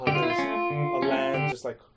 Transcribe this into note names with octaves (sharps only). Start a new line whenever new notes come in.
D3 G4
F4
E4
F4
A3 C#4
D3
A3 C#4
D3 G4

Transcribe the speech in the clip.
how there's a land just like